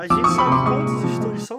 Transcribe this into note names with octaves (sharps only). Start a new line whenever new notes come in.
F3 D6 E6
C#6 D#6
F3
B5 C#6
C3 C6 D6
G#3 C#6 D#6
A#2
F3
G#3